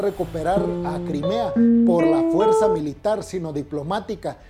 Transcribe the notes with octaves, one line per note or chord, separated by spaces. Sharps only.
F3
C#5
A#3
E4
A4